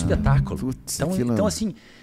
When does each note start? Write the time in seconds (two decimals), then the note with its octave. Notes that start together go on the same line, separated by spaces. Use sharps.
0.03 G2
0.14 G#3
0.26 C#3
0.37 G3